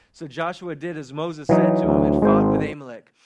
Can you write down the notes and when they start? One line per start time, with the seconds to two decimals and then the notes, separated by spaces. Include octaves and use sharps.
1.49 E3 F#3 D#4
1.85 D2
2.22 G#1 G#3 C5